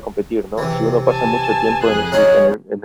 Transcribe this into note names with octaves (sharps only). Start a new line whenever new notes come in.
C3 E3
G#5 A5
F2 G#4 F#6
D#4 F4 C#5 B5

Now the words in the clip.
competir, ¿no? Si uno pasa mucho tiempo en, el,